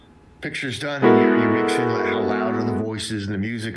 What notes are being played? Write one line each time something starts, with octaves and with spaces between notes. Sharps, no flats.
G#3 B3 E4 F#4 A4 A#4